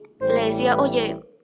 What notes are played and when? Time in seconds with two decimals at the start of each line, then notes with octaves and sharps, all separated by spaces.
0.21 A1 A2 E3 G3 C5
0.68 B4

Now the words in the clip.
le decía, oye,